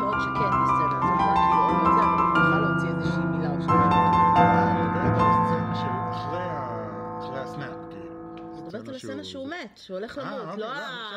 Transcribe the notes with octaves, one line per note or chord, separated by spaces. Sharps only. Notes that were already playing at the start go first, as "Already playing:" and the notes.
Already playing: C2 C3 G3 B5 C6 E6
D6 F6
C2 C3 G3 B5 D6
C6 E6
B5 D6
F2 E3 G3 C4 F4 A5 C6
G5 B5
A5 C6
B5 D6
F2 E3 G3 C4 F4 B5 D6
C6 E6
B5 D6
C6 E6
G1 F2 E3 D6 F6
G1 F2 E3
A1 G2 F3 B3 D4 C6 E6
A5 C6
A5 C6
A1 G2 F3 B3 D4 F5 A5
A1 A2 F3 B3 F4
A5 C6